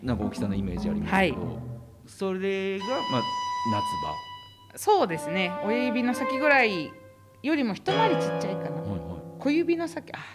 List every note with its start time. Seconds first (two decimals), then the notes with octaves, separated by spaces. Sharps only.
0.06 E2
0.22 B3
0.37 F#3
0.53 A#1
0.77 G#3
1.00 D#2
1.14 D#2
1.30 A3
1.43 B2
2.79 B5
5.06 D4
6.10 C5
7.88 E3 F3 B3 C#4 D5 G#5